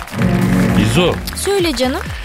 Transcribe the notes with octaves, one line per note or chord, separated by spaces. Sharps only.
F#2 A#2 C#3 F3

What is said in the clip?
İzo. Söyle canım.